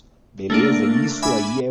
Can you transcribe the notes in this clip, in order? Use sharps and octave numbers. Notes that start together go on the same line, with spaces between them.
A3 A#3 D4
E5 G#5 B5 D6